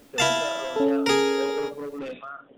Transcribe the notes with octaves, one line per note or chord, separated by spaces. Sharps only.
E4 F5 A5
C#4 A4
G#4 A#4